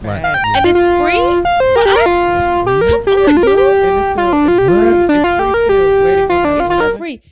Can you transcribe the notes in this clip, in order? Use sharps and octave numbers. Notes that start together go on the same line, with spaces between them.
F5
G5
A#5
G5
F4
F4
F5
C5
A#4
G4
A#4
F4
G4
A#4
G4
G4
D4
F4
A#4
G4
G4
F4
D4
F4
G4
F4
D4
F4
G4
A#4
G4
F4
D4
F4
F4
A#4